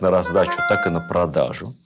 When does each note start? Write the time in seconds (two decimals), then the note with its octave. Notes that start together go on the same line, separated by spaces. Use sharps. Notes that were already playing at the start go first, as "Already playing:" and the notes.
0.25 B4
0.35 A4
0.46 F4
0.57 F5